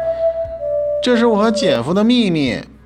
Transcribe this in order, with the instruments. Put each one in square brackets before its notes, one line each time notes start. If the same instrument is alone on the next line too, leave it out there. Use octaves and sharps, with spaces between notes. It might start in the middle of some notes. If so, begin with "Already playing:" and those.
Already playing: [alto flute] E5
D5
D5
C#5